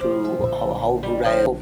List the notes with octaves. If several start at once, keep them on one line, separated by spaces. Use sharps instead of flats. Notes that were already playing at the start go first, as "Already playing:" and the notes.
Already playing: F3
G3
F3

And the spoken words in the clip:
to, how, how would I cope